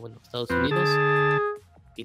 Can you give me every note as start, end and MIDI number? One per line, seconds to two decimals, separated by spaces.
0.50 0.67 41
0.50 0.67 60
0.50 0.65 71
0.71 1.38 50
0.71 1.52 68
0.71 1.38 81